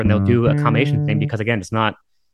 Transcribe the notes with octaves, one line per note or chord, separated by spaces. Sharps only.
G2
D3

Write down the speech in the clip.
and they'll do a combination thing because again, it's not